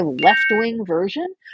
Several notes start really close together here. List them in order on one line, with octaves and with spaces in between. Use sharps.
F7 C#7 A#6 G6